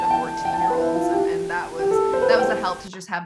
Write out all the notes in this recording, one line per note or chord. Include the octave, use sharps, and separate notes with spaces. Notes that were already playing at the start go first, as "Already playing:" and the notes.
Already playing: A5
G5
G5
A5
G5
B4
E4
F4
G4
G4
A4
C5
B4
C5
G5